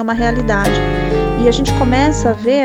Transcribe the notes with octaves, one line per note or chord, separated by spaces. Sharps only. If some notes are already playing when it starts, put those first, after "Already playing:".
F#1 D3 A6
G2 D3 F3 F#4 G#4
G4 A4
G2 D#3 C#4 G#4 A#4 G#5
G#3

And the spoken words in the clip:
é uma realidade. E a gente começa a ver,